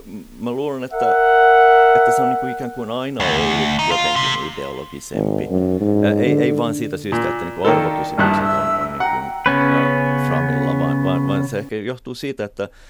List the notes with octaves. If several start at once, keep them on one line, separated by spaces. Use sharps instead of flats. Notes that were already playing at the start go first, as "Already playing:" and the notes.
A#4 E5 F#5
D2
D#4
F4
C3
G#1
F#2
G#2
D3
A#2
D#3 A#3 A4 D5
A#1 G2 E4 A5 D#6 F#6
E5 E6
F#5 G5 A#5
C#3 B3 C#4 B4